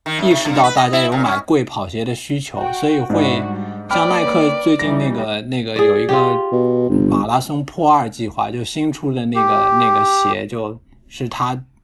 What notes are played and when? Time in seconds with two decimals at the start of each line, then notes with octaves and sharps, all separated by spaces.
0.06 D#3
0.19 F#2
0.31 C3
0.45 G2
0.64 B4
0.77 D#5
0.93 E4
1.12 A#2
1.25 C#4
2.55 F#4 G5
3.10 G#2 D4 E4 F#4
3.47 G3
3.91 A#3 B4 C#5 D5 G5 B5 F6
4.79 E3 G3 D#4 A#6
5.76 G#4 D5
6.09 F4 G4
6.53 B2
6.90 G1
9.35 G4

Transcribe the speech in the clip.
意识到大家有买贵跑鞋的需求，所以会像耐克最近那个那个有一个马拉松破二计划，就新出的那个那个鞋，就是它